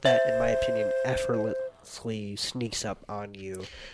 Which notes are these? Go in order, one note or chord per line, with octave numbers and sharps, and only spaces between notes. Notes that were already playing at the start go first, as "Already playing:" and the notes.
C5 E5